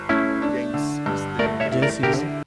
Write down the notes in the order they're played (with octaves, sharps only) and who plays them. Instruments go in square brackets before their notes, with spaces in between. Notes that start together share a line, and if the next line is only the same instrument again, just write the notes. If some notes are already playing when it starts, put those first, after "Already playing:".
Already playing: [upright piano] G1
[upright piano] A3 [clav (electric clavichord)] C#4 E4
[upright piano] D4
D3
G2
[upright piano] A3 [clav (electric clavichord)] A#4 D5
[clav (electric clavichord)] C#5 E5
[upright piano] E4
[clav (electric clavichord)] A#4 D5
[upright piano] D3 [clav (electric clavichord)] G4 A#4